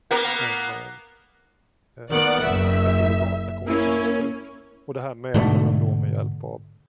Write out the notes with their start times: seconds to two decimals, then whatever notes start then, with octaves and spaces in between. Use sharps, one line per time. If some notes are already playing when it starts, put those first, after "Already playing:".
0.11 A#3 B3 A#4
2.10 D#3 B3 D5 F#5
2.42 F#1 E5
3.67 A#3 C#4 E4
5.34 G#2 B2 D3 A3